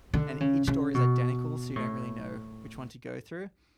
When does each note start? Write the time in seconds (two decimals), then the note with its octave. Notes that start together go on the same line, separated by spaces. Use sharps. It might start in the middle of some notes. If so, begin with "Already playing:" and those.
0.14 D3
0.40 C#3
0.67 C#3
0.94 B2
1.76 A2